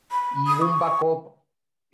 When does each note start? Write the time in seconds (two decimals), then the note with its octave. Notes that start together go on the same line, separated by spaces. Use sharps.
0.12 B5
0.47 D#6
0.62 C#6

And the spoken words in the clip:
y un backup